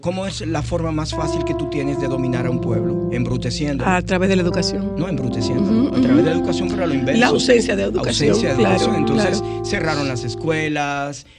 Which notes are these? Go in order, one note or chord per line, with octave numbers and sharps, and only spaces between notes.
A#2
C2
A#2
C2
C2
C2
E4
C2 F4
C2
A2
A#1
F4
E3 E4
E3
A2 F3
E3
A2 F3
G3
A2 F3
A2
A#1
A#1
A#1
A#1
A2
A#1
E3 G3
G3
A#1
G3
G1
G2
G1 A3
G1 C4
F4
G2 E4
G1
G2
G2
E3 C4
F4
A1
E4
F4
E3
A1
A1 C4
G2
A3
G2 A#3
A1
A1
A1
A2 E4
F4
A1
G4
A2 F4
G4
E3 F4
G4
A1 F4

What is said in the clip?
¿cómo es la forma más fácil que tú tienes de dominar a un pueblo? Embruteciendo. A través de la educación. No, embruteciendo. a través de la educación, pero a lo inverso. La ausencia de educación. Ausencia de educación. Entonces cerraron las escuelas,